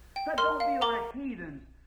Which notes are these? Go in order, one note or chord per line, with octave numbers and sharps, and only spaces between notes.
G5
A#4 C6 F6
F5
A#4 A#5 D6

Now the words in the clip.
So don't be like heathens.